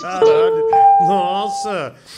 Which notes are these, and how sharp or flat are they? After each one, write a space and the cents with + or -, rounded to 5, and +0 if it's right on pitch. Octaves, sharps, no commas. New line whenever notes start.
A4 +30
G5 +25